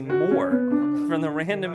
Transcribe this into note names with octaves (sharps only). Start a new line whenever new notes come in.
F#4
C#4
B3
D4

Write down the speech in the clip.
more from the random